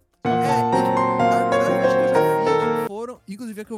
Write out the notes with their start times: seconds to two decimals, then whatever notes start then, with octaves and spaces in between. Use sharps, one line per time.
0.25 A#2 F#5
0.49 A5
0.72 F#3 C4 A#5
0.97 C6
1.20 A#2 F5
1.52 C#5
1.67 F#3 C4
1.84 C5
2.15 D#3 A#4
2.47 A4
2.62 A#3